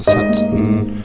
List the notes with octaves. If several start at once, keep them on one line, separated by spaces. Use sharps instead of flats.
G#2 D#5
A#3
G#2
G#2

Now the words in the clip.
Es hat einen